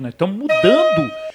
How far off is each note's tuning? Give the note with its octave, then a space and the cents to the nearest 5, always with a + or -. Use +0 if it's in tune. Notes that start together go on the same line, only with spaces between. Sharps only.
D#5 +20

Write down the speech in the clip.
né? Estamos mudando,